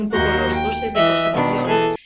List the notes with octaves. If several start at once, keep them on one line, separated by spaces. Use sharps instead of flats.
D#2 A#3 F#4 G6 A#6
G5
E3 D#5 E5
B2 D#3 B3 D4
E3 G#4 A4